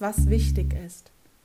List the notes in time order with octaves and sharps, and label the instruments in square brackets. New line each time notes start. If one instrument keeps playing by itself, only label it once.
[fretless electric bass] C#2